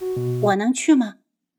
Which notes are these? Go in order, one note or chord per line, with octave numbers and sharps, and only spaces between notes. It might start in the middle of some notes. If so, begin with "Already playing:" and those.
Already playing: F#4
B2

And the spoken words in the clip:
我能去吗？